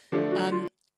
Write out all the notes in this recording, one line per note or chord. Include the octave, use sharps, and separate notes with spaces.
D3 F3 A3 D4 G4
F#4
F4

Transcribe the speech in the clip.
Um,